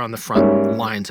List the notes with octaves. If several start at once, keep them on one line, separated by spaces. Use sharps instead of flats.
G#2 G3 A#3 C#4 C#5 E5